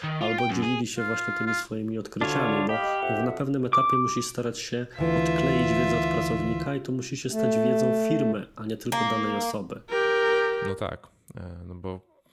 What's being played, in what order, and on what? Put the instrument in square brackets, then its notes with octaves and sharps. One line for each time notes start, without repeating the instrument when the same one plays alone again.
[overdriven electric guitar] D#3
F4
G5
F#2
G#4
[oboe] F4
F4
[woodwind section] D2 D3 [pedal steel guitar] D4 F4 C#5
[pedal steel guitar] G4 [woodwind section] D#5 F5 B5
[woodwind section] F2 E5 F#5
[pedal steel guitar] D6
[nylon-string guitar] D2 E3 [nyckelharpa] F4 E5
[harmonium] A3
[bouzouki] A#3
[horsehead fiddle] G4 A#4